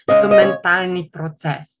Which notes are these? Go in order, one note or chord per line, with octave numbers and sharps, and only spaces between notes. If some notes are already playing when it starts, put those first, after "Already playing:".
C#3 G#3 C#4 D#5
D#5
C#5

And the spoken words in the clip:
to mentalni proces.